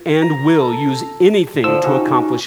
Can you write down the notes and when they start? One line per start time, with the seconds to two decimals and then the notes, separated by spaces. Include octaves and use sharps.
0.22 A#5
0.61 A4
1.64 D3 F3 E6
1.84 C#4 D#4 F#4 G4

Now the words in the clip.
and will use anything to accomplish